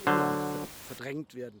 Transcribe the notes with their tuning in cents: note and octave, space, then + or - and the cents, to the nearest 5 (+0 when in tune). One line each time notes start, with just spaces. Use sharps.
D3 +0 F#3 +0 C5 -5